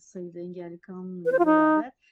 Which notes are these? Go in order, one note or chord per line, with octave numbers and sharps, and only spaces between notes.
B4
C5
F4
D#4